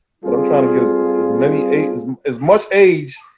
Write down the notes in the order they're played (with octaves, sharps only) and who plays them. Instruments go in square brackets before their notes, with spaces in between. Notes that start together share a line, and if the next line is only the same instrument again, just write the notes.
[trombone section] G3 C4 F4 G#4 A4